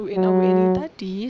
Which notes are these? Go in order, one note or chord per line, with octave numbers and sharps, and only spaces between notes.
F#3